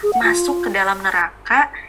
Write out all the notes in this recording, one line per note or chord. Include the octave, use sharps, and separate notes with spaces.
G#4
F#5
F4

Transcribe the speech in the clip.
masuk ke dalam neraka